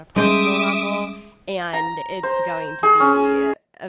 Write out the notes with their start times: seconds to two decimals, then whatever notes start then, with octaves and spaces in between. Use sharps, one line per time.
0.16 G3 G#3 C#4 E5 G5 D6 D#6
1.73 A#5
2.23 C5
2.83 G#4
3.00 C#4